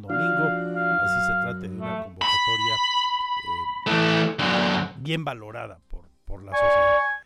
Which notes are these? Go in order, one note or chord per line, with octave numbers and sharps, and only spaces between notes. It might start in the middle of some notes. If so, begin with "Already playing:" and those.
F3 D4 F#4 F5
F5
F#2
A3
B5
E3 A3
F#2 D3
D5 G#5 C#6